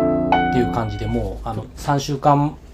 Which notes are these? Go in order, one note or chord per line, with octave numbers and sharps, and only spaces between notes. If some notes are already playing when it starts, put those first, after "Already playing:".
Already playing: F2 D3 F3 E5
F#5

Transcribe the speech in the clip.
ていう感じでもう、あの、3週間